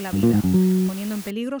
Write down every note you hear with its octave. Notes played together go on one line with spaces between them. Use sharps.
G2
A#2
G#2
F#2
F#3